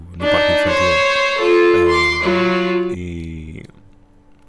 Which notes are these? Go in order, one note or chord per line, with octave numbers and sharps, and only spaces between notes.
D4 D#4
C5 C#5
F4 A4
C6 D6
F#3 F4